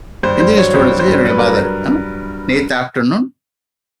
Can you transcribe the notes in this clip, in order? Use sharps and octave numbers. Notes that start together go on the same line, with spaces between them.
G2 C5
G2 C5
F#3 C#5
G2 C5
F#3
C5
G2
F#3 B4
A#4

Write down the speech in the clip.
இன்ஜினியரிங் ஸ்டூடெண்ட்ஸ்க்கு என்னுடைய மதர் நேத்து ஆஃப்டர்நூன்